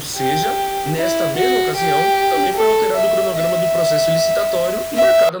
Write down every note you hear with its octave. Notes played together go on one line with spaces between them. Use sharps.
G4
E4
F#4
G4
A4
E5
E5
E5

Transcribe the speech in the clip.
seja, Nesta mesma ocasião, também foi alterado o cronograma do processo licitatório e marcada a